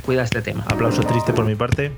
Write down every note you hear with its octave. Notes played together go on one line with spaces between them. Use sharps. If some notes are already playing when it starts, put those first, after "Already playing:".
F#3 G3 D4 D#4
D3 G3 A#3 C4
D5 D#5 A#5 C6
D#2 A#2 F3 F#3 G#3 A3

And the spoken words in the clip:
Cuida este tema. Aplauso triste por mi parte.